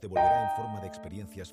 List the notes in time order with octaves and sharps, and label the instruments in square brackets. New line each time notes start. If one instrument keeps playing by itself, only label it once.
[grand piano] D#5 G5 A#5